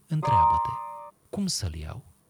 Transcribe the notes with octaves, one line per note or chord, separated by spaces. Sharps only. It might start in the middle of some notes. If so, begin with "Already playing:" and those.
D5 A#5 C6 D#6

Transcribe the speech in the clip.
Întreabă-te, cum să-l iau?